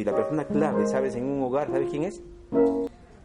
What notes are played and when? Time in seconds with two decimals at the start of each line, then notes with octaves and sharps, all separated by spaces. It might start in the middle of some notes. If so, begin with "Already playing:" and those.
0.11 G4 C#5 D#5
0.50 G#3
0.72 G#3 A#4 C5
1.68 F4
2.52 A#3 C#4 E4 A#4 E5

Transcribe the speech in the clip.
Y la persona clave, ¿sabes? En un hogar, ¿sabes quién es?